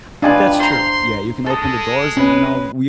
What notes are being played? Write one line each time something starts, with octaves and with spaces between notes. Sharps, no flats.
D4 F4 G4 B4 D#5 G#5
C5 A#5 C6
G#3 A4 D#6
C#4 B4